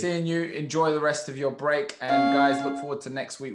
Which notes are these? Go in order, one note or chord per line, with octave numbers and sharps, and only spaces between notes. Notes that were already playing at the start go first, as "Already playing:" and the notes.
C#4 F5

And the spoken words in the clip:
seeing you. Enjoy the rest of your break. And guys, look forward to next week.